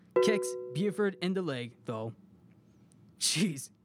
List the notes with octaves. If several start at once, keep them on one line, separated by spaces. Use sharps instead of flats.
F#4 B4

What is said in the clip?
kicks Buford in the leg, though. Jeez,